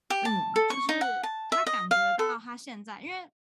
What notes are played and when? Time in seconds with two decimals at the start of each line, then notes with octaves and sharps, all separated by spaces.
0.10 G4
0.25 A5
0.56 A4
0.70 C#6
0.89 D#4
1.01 F#5
1.23 A5
1.52 E5
1.67 D#5
1.91 F5
2.19 A4